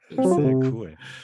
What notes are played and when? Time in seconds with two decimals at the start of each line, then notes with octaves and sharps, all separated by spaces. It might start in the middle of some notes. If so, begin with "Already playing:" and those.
0.18 C4
0.25 F#3
0.31 F4
0.38 D3
0.44 C3